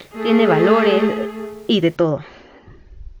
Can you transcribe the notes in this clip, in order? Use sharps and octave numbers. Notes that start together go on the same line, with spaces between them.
A3 G#4